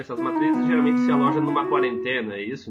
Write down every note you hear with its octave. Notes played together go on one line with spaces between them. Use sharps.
E4
D#4
B3
D#4
E4
F#4